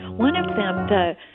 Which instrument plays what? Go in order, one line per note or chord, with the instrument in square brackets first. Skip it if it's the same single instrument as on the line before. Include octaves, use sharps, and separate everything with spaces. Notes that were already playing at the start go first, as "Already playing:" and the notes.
Already playing: [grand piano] F#2
F4
D#3 F#3
F4
F#2 F#4